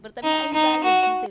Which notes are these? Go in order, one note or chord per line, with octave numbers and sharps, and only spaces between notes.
D#4
D#4
F#4